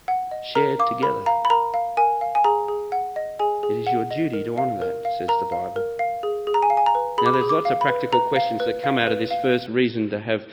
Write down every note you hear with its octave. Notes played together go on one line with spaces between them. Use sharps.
F#5
D#5
A#4 A#5
F5 D6
A#4 B5
F5 A#5
B5
A#4 A#5
F5
A#4 G#5
F5
G#5
G#4 A#5
G#4
F#5
D#5
G#4 G#5
G#4
F#5
D#5
A#4
F5
A#4
F5
A#4 A#5
F5
A#4
F5
G#4
G#4
A#5
G#5
F5
G#5
A#5
B4
G#4 B5
D6
B5
G#4
D6
F5
B5
B4
B4 A#5
F5
B4
F5
B4
F5